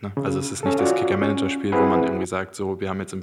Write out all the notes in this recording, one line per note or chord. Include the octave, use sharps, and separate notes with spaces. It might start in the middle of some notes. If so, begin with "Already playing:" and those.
C#3
C#4 A4
F4 F#4 C#5 D5
C#4
C4 E4 G#4 B4 F#5